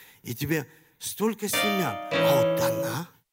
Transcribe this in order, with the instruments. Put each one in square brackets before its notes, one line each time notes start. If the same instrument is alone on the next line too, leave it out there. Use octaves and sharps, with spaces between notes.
[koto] D#4 D5 F5
[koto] E3 C#4 D#4 [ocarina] C#5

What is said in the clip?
И тебе столько семян, а вот она,